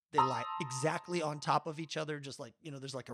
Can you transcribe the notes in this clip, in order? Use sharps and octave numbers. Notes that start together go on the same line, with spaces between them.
A5 A#5 C6 D#6 E6